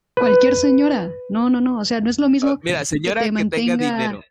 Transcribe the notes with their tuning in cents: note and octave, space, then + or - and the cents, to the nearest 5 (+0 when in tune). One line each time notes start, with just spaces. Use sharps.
B4 +15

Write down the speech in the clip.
cualquier señora. No, no, no, o sea, no es lo mismo. Oh, mira, señora te que, tenga mantenga- dinero.